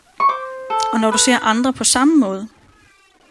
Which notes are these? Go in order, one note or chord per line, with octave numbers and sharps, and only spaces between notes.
C#6
C5 D6
A4
B4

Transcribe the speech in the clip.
Og når du ser andre på samme måde,